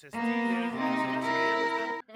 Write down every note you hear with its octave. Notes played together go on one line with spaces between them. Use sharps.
A#3 B3
C3 D#4
E4 A#4